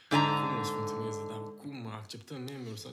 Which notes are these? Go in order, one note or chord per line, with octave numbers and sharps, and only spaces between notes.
G#2 D3 G#5 A#5